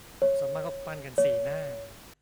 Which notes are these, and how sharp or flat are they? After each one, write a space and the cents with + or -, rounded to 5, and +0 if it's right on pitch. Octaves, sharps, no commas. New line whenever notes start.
C#5 -15
C#5 +30